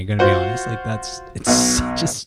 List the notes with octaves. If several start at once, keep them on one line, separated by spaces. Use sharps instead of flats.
F4 F#4 C5 F#5
B1 B2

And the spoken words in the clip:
I'm gonna be honest. Like that's it's such a